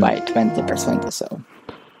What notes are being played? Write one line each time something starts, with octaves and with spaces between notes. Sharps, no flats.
F4
F4
D#3
F#2
A#3
A#3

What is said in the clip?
by 20% or so.